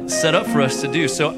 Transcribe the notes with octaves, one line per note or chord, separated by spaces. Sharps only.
D#5
A4
A#3
G#4
G#4
G4